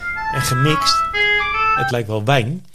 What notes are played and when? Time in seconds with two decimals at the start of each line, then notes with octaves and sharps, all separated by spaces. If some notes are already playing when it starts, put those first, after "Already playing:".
0.01 F5
0.16 A5
0.33 E4
0.48 E4
0.66 C#4
0.80 E5
1.14 G#4
1.40 D6
1.54 A4
1.76 G5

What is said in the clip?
en gemixt. Het lijkt wel wijn.